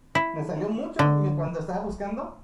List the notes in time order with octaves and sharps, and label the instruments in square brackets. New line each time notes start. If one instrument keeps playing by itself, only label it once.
[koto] E4
D3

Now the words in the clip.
Me salió mucho cuando estaba buscando.